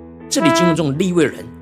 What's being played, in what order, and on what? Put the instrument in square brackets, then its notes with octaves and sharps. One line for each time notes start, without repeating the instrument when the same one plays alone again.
[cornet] E4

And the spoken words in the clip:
这里经文中的利未人